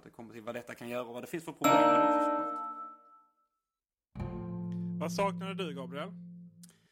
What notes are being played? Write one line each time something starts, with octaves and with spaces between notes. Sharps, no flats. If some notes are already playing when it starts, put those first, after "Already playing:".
A#3 D4 D#4 E6
A2 F3